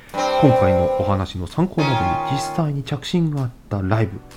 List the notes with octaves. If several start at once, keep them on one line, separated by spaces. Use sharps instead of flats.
G2 C4
D#3 C#4 F4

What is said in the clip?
今回のお話の参考までに実際に着信があったライブ